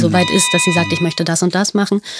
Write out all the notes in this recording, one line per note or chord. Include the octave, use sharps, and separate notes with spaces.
B5 D#6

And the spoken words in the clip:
so weit ist, dass sie sagt, mhm. ich möchte das und das machen.